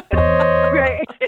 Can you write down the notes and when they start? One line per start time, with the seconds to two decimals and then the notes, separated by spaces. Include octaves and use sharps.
0.13 E2 C5 C#5 D#5